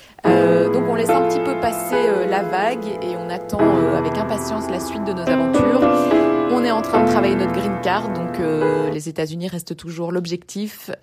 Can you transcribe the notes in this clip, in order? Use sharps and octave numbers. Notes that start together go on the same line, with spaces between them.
A2 F3 G#3 B3 E4 G#4
F4 A4
G#4 B4
F2 C3 E3 B3 E4 G#4
C4
B3 D4
D4 F4
E4 G#4
E2 B2 A3 F4 A4
G#4 B4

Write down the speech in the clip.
Euh, donc on laisse un petit peu passer euh, la vague et on attend euh, avec impatience la suite de nos aventures. On est en train de travailler notre green card, donc les États-Unis restent toujours l'objectif